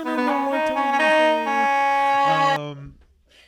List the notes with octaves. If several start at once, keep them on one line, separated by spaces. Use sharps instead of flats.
B3
B3
C#4
D#4
C#4
C#4
D#4
C#4